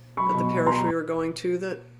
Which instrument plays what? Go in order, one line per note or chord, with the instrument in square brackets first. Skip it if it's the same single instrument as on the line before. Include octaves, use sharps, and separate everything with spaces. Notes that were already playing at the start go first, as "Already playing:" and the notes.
[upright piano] F#3 B5 C#6
B2
B2
F#3 A#5 C6